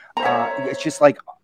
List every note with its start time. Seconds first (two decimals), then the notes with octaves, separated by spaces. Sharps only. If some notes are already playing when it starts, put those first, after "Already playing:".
0.17 A#5
0.20 C5
0.22 E5
0.25 C#5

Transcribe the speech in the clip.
uh, it's just like